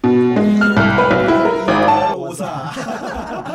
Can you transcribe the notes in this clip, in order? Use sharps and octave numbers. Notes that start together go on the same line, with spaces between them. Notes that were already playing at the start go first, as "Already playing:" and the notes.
B2
G#3
F6
C2
B4
B1
E4
A#4
G#1
A5